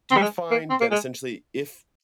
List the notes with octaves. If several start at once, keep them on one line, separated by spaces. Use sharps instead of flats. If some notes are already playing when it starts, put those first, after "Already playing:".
C4
G3
G#3
A#3
C4
A#3
G#3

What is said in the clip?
Do you find that essentially if